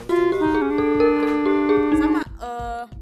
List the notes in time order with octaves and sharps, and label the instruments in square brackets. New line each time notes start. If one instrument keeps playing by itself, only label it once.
[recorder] F4 [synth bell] F#4
[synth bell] G4
[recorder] D#4
[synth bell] G#4
[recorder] C#4
D4
[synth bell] A4
A#4
A4
G4
G#4
D#4